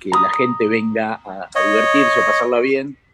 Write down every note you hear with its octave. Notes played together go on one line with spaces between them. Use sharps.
A#5 B5 D#6
C#5 D#5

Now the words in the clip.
la gente venga a, divertirse, a pasarla bien,